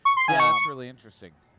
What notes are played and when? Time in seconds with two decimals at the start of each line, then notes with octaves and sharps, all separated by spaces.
0.05 C#6
0.17 C6
0.28 G#5
0.40 C#6